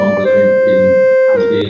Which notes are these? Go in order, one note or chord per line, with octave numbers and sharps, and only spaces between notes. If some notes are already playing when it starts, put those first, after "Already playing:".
Already playing: D5
C5
A#4